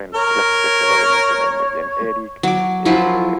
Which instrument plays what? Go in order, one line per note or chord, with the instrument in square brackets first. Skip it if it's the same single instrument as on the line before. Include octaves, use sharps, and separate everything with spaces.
[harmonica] A#4 [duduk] C#5
[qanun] F#3 D6
F3 F#3 E4 F4